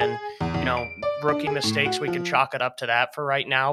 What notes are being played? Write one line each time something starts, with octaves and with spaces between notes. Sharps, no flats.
G#4
E2
E2
D7
D5
D4
G#4
A2
F#4
F3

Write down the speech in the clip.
And, you know, rookie mistakes, we can chalk it up to that for right now.